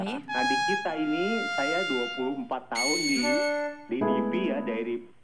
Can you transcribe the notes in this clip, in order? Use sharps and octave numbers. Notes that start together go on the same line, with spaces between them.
G#5
F5
C#7
D4
G#3 A3 B3 E4 G#4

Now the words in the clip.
Ya. Nah di kita ini saya 24 tahun di Mm-hmm. Di DP ya dari